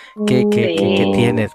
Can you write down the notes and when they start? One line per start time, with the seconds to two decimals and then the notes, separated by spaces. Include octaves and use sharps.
0.18 G#3
0.76 G2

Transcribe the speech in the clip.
Que, que, que, tienes.